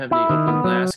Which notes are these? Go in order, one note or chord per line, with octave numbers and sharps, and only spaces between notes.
E4
D#3
B3
F#3